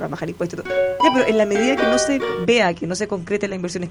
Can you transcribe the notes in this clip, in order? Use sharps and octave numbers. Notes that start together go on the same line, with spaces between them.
F#4 C#5
G5 B5
E5
E4 G4 A4 F5
F#4 G4 B4 D#5
F#4 A#4 D5